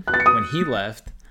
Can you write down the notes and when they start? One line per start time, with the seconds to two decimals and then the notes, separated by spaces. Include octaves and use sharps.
0.08 F#6
0.14 A6
0.20 C#7
0.26 D#6